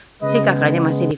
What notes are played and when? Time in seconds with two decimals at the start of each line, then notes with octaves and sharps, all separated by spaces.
0.22 C#3 G#3 B3 B4 D#5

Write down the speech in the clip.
si kakaknya masih di